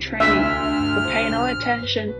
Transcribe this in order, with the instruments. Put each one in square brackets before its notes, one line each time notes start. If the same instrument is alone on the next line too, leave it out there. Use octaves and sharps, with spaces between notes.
[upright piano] D2 [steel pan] E5 [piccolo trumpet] F6